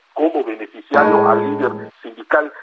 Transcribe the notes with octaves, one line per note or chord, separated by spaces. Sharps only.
A2 G#3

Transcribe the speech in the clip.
como beneficiario al líder sindical.